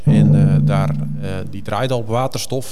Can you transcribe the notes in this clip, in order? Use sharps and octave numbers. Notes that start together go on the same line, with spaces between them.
D3 D#3 G#3 A#3